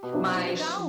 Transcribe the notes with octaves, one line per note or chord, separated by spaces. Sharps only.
B2
C3 F#3 B3 D4 G4 B4
B2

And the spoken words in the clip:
Mas,